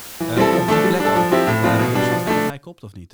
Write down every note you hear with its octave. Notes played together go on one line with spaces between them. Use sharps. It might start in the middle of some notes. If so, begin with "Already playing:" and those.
E3
G3 C4 E4 A4
F3
A3 D4 A4
G3
D4 A4
F3
C4 E4 G4
A2
F3 C4 F4
B2
G3 D4
F3
A3 D4